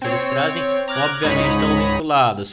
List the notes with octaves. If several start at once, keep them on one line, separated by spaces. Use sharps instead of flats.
C4 C#5
A#5 D6 F6 F#6 G#6
C#2 G#2 D#4 C#5 B5 D#6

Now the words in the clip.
que eles trazem, obviamente estão vinculadas,